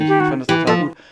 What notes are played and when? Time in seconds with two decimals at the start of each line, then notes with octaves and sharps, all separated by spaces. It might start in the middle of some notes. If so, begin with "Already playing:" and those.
Already playing: D#3
0.08 G4
0.20 F#4
0.48 E3 G4
0.67 F3 A4